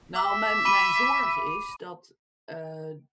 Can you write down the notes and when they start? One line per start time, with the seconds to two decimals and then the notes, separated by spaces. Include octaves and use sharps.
0.16 E5 D6
0.65 B5 D6 D#7